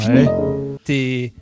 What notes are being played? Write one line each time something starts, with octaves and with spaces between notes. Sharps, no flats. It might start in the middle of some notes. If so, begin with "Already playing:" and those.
F1
D#5
C#3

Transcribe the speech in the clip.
fini. T'es...